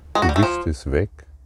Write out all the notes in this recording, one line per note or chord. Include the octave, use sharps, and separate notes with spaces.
G#3
F#4
G3
A3
F3